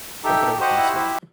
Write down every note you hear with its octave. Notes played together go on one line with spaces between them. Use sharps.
D#4 G4 A4 E5 G5
G4
F#4 G4 C5 D#5 F#5
E4
E4 G4 C5 E5